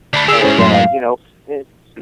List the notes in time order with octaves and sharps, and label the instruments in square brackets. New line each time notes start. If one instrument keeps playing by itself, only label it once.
[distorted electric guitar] D2 A3 [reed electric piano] D5 B5
[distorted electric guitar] D3 G4 [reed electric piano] G#4 [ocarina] E6
[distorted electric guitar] D2 G#2 [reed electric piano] C#4 E4 G#4 [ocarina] C5
[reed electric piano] F#2 A2 F#3 [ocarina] C6
[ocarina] F5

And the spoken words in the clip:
And uh, you know, it,